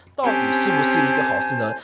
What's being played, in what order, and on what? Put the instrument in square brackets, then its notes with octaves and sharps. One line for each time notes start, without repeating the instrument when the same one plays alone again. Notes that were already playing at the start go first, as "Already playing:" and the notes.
[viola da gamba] C4 C#4 G4 [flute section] C5 G#5 A5